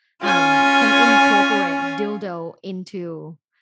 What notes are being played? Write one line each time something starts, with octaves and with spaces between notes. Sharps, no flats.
C#4 F4 G#5